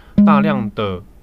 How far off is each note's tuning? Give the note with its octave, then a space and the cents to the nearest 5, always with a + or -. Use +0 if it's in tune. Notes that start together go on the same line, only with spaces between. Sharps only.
G#3 -30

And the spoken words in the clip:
大量的